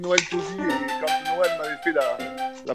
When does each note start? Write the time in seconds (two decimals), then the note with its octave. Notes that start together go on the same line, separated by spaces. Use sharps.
0.32 G4
0.58 D4
0.68 C4 A#5
0.88 A5
1.07 G5
1.25 G5
1.44 E5
1.64 F5
1.82 G5
2.01 E5
2.19 C4 F5
2.37 G5